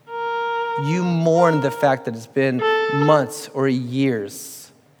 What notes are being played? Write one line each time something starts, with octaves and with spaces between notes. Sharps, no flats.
A#4
A#4
A4